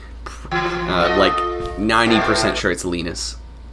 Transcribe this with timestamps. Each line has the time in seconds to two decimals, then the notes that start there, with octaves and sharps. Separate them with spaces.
0.51 E3
1.00 F4 A4 D#5
2.06 G#2 B2 A3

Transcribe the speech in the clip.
pr- pr- uh, like 90% sure it's Linus.